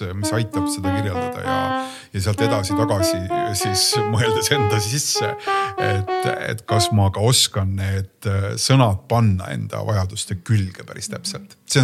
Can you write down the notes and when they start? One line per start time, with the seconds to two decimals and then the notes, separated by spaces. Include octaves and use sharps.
0.23 D#4
0.53 D4
0.84 C#4
1.14 B3
1.45 C4
2.38 C#4
2.69 D4
2.99 E4
3.30 F4
3.61 F#4
3.92 G#4
4.23 A4
4.53 G#4
5.15 G#4
5.47 G4
5.78 F#4
6.08 F#4
6.69 F4